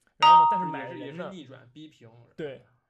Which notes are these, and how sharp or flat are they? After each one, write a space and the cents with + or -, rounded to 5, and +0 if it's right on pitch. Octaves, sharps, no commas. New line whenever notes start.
A#5 +0 D#6 +0